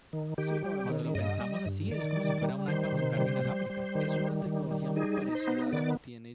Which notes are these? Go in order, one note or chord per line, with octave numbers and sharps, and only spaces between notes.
D#3
D#3 G4
G3
D#3
G2 D#5
G3
G2
D#3 D5
G3
G3
D#3 C5
C3
G3
G3
G3
D#3
G3
D#3
G3
D#4 G#4
D#4
C5
B3
D#3 D5